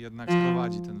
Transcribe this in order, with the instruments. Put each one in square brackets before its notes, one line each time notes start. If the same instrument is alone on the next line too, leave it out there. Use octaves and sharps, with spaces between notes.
[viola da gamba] F3